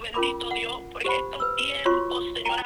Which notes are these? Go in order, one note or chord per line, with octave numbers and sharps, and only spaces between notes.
C#4 F4 A#4 B5 D6
F#5
G4 C5 F#5 B5
B4 E6
F4 F#4 C#5 C6 C#6
G5 A#5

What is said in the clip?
bendito Dios, porque estos tiempos, Señor